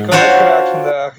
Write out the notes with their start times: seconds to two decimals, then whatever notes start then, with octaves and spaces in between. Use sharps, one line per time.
0.11 D4 F4 F#4 C5 C#5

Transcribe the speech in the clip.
eh, kwijtgeraakt vandaag.